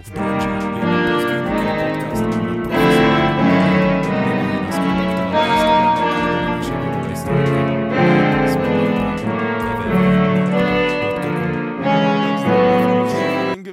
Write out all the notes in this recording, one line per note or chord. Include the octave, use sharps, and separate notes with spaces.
D#3 G3 A#3
F3 A#3 D4
D#3 G#3 C4 D#4
A#2 F3 A3
D3 F3 A3 C4 E4
D#3 F#3 A3 C#4 E4
C3 D#3 G3 B3 D#4
F#3 A3 C#4 E4
F#3 A#3 D#4
F3 A#3 D4
C3 E3 A3 C#4
C#3 F3 A3
D3 F3 G#3 C4
E3 G#3 B3 D4
A2 F#3 A#3
D3 F#3 A3
F#3 B3 D4
D3 F3 A#3
C#3 E3 G#3 C#4
A2 F#3 B3
D#3 G3 C4 E4